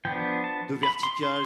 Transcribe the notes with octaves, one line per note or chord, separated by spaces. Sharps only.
F3 B3 D4 G5
A5
B5
C6
C6